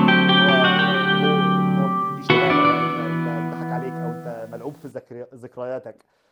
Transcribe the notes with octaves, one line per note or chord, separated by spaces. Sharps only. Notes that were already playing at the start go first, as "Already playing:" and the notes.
Already playing: D3 F#3 A3 C4
G4 G5
G4 G5
G4 G5
F#4 F#5
G4 G5
G4 G5
E3 B3 F#4 F#5
D4 D5
D5